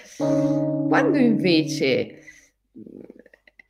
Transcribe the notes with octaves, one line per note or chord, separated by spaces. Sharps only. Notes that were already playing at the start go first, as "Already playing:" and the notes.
D3 C#4 D#4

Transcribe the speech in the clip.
Quando invece,